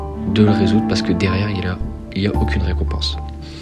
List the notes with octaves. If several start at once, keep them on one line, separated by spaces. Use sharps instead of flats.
A1 A3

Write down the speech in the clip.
de le résoudre parce que derrière il n'y a, y a aucune récompense.